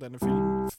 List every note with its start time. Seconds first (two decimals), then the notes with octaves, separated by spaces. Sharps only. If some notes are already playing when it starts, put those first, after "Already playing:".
0.22 C2